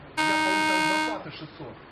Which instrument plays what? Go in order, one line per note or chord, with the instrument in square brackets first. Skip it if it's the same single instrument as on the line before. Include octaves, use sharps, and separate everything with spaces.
[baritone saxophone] D#4